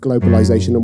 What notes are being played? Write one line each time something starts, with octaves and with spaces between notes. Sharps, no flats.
F#2 F#3